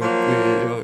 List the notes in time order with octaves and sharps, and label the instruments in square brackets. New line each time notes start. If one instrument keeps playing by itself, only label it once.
[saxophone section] F3 F#3 A#3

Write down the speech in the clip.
och,